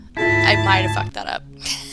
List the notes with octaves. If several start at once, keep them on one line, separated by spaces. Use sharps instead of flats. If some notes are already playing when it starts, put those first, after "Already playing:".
D2 G#2 E4 F4 A4 E5 A5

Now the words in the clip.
I might have fucked that up.